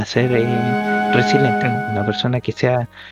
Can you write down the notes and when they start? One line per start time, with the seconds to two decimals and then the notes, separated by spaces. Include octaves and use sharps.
0.19 G#3 F#5